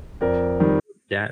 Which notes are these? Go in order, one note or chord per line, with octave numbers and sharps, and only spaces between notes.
F2 A#4 D5
D#3 G3